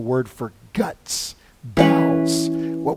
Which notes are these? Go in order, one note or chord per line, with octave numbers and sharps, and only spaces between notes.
E3 C#4 B4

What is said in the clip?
word for guts, bowels, what